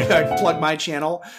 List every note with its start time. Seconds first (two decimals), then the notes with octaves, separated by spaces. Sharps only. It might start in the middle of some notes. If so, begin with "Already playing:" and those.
Already playing: B2 A3 C5
0.12 E5
0.31 F#5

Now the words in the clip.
plug my channel.